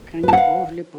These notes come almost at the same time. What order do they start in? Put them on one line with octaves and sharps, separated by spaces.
B4 A5 F#5 F5